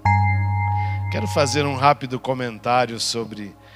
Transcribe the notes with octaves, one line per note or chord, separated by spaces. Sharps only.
G2 G#5 A#5 C7